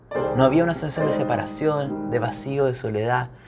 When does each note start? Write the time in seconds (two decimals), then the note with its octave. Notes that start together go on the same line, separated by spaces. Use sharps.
0.11 D5
0.14 C2 C3 D#3 G3 G#4 C5
0.96 D5
1.00 G#2 D#3 G3 C5 D#5
1.86 G#2 D#3 G3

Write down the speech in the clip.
No había una sensación de separación, de vacío, de soledad.